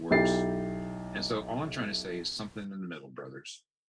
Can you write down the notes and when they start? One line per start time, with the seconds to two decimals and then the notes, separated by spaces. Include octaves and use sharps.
0.11 B1 E4 G4 A6 C7